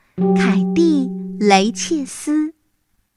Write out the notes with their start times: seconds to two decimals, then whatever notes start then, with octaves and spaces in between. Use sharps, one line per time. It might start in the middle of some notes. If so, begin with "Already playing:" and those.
0.18 F#3 G4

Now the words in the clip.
凯蒂·雷切斯，